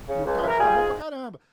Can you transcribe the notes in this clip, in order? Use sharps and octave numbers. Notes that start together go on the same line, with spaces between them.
C#3
C#2
E3
A#4
G3 F4 G#4
G#2